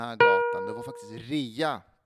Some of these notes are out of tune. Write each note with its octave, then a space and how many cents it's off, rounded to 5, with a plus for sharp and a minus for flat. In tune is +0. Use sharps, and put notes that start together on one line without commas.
A#4 +35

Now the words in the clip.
här gatan. Det var faktiskt rea